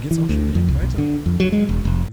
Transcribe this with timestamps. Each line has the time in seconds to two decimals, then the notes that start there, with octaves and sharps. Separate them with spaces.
0.11 E3
0.29 D2
0.55 F2
0.69 C2
0.82 B1
0.98 D3
1.26 F2
1.40 F#3
1.52 G#3
1.69 E1
1.85 F1